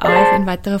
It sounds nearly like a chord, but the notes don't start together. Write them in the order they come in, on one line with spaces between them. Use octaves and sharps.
D5 G#4 C5 A5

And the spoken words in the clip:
auch in weiterer